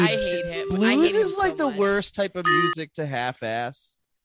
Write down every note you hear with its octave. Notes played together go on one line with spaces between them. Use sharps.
C5
G4
F4 D#6 A6 A#6